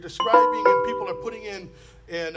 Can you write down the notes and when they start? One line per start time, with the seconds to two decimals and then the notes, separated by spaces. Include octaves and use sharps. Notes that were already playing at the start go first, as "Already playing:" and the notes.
0.20 C6
0.33 D#4 B4 B5
0.65 G4 B4 B5